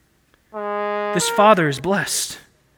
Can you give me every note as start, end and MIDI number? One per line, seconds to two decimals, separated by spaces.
0.55 1.17 56
1.20 1.44 70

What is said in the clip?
This father is blessed.